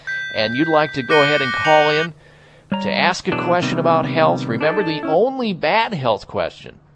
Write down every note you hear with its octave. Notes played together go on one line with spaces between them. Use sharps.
G6 B6
D6 F#6 A#6 C#7 D#7 G7
G6 C#7 F7 F#7
G3 C#5 A#5
B2 E3 F#3 D4 G#4
C3 D#3 G3 B3
D4 D#4 A4
C#4 E4